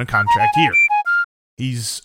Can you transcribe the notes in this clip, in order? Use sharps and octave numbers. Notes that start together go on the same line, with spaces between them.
F6
A#5
G#5
G#5
D7
G#5
F6